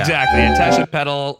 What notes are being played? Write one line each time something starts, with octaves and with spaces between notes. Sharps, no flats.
G5
D2 G#5
G5
C3 G3 B3 F5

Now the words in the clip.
Exactly. Attach a pedal.